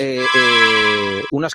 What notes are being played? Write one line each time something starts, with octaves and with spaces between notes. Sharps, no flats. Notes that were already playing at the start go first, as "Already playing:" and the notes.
B5 C6 D6 E6 G#6